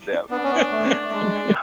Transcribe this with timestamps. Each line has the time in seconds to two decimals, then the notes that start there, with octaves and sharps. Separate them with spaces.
0.30 B3 D4
0.44 C#4
0.51 B3
0.71 A3
1.05 A3
1.12 G#3 D4